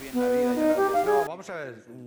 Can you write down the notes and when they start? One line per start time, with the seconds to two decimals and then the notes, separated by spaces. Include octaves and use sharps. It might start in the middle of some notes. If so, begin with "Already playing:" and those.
0.13 B3
0.55 D#4
0.76 G4
0.93 F5
1.06 G#4